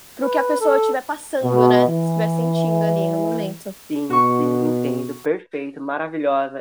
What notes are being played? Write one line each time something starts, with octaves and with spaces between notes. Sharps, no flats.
B4
A4
B2
E3
B2 F#4 C#6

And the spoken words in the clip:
para o que a pessoa estiver passando, né? Estiver sentindo ali no momento. Sim, sim, entendo. Perfeito, maravilhosa.